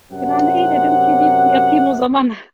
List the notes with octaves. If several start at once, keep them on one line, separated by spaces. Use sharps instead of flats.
F#2 C3 F#5